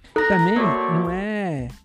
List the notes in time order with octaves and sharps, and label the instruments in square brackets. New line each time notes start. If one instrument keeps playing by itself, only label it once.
[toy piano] A4 [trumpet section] A#5 [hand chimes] F#6 A#6
[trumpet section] A3 C#5 D5 [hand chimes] A#3 F#4